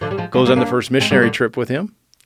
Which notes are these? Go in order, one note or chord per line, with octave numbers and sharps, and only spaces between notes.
D3 F3
G3
F3 G#3
F3 G#3
G3 A#3
A#3 D4
G#3 C4
G3 A#3
A#2 D3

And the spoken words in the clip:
goes on the first missionary trip with him.